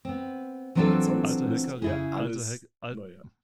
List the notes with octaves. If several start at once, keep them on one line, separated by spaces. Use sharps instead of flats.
B3 C4
E3 F#3 C4 D4 F4 A4
C#3 E4 G#4